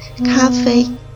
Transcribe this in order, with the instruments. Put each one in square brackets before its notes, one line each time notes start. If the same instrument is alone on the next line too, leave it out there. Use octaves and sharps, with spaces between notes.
[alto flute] B3